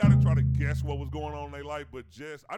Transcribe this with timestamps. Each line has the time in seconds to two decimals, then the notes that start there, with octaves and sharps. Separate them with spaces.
0.03 D#2 C3 E3 G#3